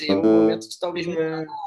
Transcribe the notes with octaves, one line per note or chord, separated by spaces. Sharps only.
G2
A2